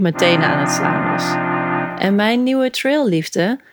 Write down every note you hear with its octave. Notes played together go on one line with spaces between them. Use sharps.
C3 F3 C4 D4 D#4 F4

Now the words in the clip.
mijn tenen aan het slaan was. En mijn nieuwe trailliefde